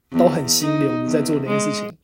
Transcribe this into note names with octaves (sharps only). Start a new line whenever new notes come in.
E2
D#4
E2
G#3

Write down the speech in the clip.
都很心流的在做这件事情。